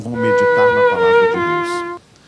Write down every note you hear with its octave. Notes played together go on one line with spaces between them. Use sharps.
B4
A#4
F4